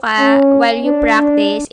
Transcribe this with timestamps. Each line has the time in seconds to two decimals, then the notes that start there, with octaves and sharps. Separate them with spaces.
0.19 C#4
0.84 D4
1.19 D4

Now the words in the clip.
ka, while you practice,